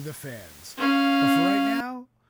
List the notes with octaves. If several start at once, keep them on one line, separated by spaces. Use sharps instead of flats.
C#4 F5